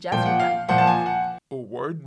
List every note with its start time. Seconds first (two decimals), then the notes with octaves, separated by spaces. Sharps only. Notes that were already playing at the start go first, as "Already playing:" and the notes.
0.12 A#2 F3 G5
0.26 F#5
0.40 F5
0.69 A#2 F3 F#5
0.78 A5
0.87 G#5
1.06 F#5